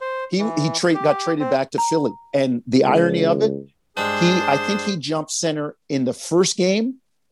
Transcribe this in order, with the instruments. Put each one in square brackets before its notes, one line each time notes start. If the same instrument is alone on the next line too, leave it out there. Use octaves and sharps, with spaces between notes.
[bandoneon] C5
E3
G4
C4
[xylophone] A#5
[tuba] C#2
[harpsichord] G2 G#3 [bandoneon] D4 A5 [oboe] G#4 [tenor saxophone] C5